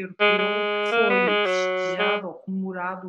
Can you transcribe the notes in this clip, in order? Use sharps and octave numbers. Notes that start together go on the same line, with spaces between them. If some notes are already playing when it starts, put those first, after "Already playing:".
G#3
G#3
A#3
B3
G#3
F#3
G#3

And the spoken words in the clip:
Europeu foi festejado ou comemorado